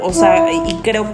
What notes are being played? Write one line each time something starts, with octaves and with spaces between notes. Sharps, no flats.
E4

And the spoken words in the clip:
o sea, y creo